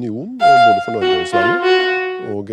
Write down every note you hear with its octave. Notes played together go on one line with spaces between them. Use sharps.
F5
F#4
F4
F#4